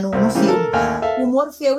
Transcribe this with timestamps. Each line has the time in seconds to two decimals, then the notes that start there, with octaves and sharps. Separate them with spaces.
0.13 C2 C3 C4
0.35 C#3 E3 G3 A#3 C4 C#4
0.48 A4 A#4 A5
0.73 A1 D#2 F5 G#5 F6
1.02 A4 E5 F5 A5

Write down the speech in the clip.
no, no filme. O Morfeu,